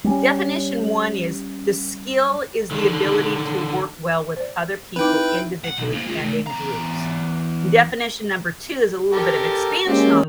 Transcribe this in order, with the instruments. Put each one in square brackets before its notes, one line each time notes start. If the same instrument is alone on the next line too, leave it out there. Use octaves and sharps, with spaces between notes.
[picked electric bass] G3 C#4
[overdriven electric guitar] D3 D#3
[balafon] C5 D5
[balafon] C4 D#4 D6 [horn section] E4 [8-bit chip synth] B4 G5
[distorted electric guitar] F#5
B1
A#3 E4
F4 G#4
C3 A3
[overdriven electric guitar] E2 A#5
[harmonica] G4 A4 A#4
[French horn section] G#3 A#3 C#4 [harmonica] C4 G4